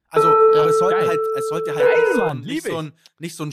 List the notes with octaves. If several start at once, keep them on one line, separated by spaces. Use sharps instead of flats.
A4
B4
A#4